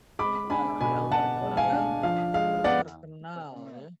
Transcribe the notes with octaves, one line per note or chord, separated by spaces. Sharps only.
G#3 B5 D6
D4 G#5 B5
B2 G#5 B5
B2 F#5 A5
G#3
F5 G#5
D4
F3 F5
G#3 F5
B3 D5 F#5